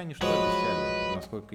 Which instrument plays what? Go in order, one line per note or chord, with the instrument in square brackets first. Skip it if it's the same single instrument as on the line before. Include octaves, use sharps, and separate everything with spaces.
[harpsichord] F3 F#3 G#3 [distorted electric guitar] B4 [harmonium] D#5